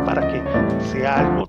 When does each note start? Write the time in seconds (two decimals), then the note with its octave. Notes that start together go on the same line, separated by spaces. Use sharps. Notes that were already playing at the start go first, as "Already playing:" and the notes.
Already playing: D2 C#3 F3 D5
0.22 D#5
0.46 C#5
0.54 A2 E3 G3 D5
1.17 D2 D3 F3